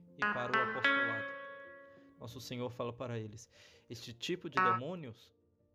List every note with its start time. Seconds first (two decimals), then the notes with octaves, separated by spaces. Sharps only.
0.22 G#3
0.54 A3
0.84 C#4
4.57 F#3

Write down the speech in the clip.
e para o apostolado. Nosso Senhor fala para eles: Este tipo de demônios